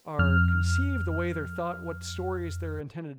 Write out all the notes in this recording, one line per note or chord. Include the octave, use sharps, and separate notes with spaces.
F2 F6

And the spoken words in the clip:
are conceived, the way they're thought, what stories they're intended